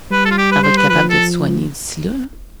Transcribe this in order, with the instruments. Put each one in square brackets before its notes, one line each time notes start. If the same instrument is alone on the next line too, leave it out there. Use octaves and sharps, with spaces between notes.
[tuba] G3 [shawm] B4
[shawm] A4
F4
G4
B4
C5
B4
[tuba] F3 [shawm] B4
[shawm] A4